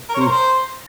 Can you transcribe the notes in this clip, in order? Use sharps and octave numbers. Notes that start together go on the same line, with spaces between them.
A#4
C#5
C5
A#4
C5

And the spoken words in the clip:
espírita.